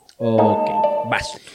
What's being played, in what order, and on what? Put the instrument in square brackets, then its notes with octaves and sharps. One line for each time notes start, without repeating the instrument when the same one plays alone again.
[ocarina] C#5
[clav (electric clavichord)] G#3 A#3 D#4 [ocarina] A5
[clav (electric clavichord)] D5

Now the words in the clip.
Ok. Vaso.